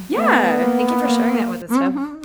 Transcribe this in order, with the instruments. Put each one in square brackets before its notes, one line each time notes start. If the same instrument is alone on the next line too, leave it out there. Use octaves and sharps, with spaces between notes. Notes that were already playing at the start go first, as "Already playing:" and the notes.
[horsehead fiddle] A3 [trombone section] B3
[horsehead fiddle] A#3
A#3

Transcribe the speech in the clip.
yeah. Thank you for sharing that with us, Deb.